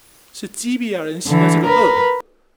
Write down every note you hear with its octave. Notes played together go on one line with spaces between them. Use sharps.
D3 E3
A#4 B4